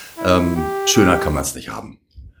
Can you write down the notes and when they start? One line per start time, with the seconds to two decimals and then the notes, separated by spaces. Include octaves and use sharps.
0.17 E4
0.56 G4
0.94 G4